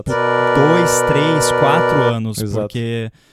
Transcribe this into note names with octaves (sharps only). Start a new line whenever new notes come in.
B2 A#4 B4 D5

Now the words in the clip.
é tipo dois, três, quatro anos, exato. porque